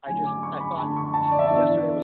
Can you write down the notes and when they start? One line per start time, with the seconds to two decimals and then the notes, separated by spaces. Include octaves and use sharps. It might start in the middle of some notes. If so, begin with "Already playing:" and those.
0.07 D3 F#3 A3 C#4 G#5
0.25 D6
0.43 C#6
0.60 B5
0.78 D3 A3 D4 A5
0.96 C#6
1.14 A5
1.31 D5
1.39 E5
1.47 E3 B3 D4 D5